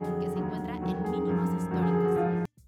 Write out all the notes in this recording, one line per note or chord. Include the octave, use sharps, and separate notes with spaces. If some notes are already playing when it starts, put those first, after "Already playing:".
Already playing: F2 D3 F#3 G#4
D#2 D3 F#3
F2 D#3 F#3 F#4
G#4
F#2 F3
F#2 D3 F3 F#4
G#4
G#4
F#4
G#2 F3 F4